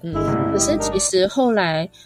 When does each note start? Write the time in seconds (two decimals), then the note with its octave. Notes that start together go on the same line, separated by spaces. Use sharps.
0.13 G1 G#3 E4
0.28 C2 A2
0.56 G4 D#5
0.79 D4 D#4 A#4
0.91 D5